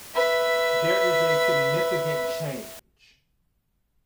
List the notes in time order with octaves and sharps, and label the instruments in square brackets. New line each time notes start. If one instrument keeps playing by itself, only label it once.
[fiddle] B4 E5